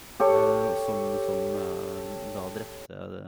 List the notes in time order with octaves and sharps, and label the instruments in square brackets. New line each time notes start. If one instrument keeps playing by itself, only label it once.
[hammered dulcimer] G4 A4 C#5